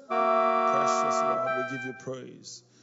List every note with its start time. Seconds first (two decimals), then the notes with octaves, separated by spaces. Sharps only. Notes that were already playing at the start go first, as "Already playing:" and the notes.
0.11 A#3 F#4 E5 D6
1.46 G5